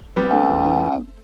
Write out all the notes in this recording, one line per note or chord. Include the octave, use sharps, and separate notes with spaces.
G3 B3 C4
A3
E2
E3